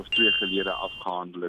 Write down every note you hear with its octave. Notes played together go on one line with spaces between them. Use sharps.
F7 G7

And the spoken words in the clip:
of twee gelede afgehandel